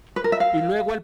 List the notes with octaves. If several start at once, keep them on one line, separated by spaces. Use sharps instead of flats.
B4
A#4
E5
F5